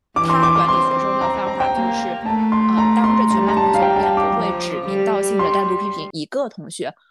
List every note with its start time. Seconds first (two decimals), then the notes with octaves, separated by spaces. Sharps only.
0.16 E3 D6
0.30 C6
0.43 D6
0.56 C6
0.69 C4 C6
1.21 A#5
1.47 A#5
1.60 G5
1.73 A#3
2.25 A3 A5
2.52 C6
2.78 A#5
3.04 C6
3.30 G3 A#5
3.48 A#5
3.57 A5
3.74 F5
3.82 G5
3.96 G5
3.99 A5
4.17 D6
4.35 F3
4.87 G3
5.39 C6